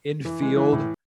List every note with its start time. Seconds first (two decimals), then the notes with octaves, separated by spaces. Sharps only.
0.25 E3
0.41 G#3
0.56 E3
0.72 A2